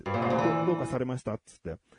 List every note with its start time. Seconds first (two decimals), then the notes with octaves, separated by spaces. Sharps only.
0.06 G2
0.14 A#2
0.22 G#2
0.30 E2
0.38 E3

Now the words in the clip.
あ、ど、どうかされましたつって。